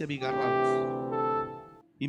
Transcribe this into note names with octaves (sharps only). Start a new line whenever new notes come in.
D2 C3 E3 G4
A4